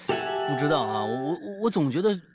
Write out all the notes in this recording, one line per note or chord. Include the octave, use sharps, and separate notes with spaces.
G4 A4 E5 F#5 G#5